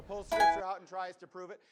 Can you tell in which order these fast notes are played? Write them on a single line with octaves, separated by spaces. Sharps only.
E4 B5 B4 G#5